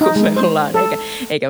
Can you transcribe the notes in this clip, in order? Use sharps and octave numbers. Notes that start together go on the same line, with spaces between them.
D#4
G#3
C5
A4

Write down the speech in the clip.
kuin me ollaan, eikä, eikä